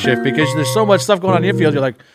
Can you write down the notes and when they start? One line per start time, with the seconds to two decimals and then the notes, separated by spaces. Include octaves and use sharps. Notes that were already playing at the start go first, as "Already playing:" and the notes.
0.04 A#3 F4 F#4 F5 G6 A#6
0.39 B2 C5 A#5 C#6 B6 C7
1.27 B2 G3 E4 A#4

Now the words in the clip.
shift because there's so much stuff going on in the infield. You're like,